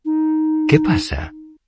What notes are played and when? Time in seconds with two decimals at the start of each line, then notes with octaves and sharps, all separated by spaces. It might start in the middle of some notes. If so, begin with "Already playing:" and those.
0.05 D#4